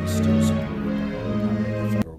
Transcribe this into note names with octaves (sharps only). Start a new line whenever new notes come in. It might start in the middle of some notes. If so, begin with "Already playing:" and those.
Already playing: F#2 D#3 F#3 A3 D#5
C#5
E2 C#3 G#3
C5
A2 G#3 D#5
C5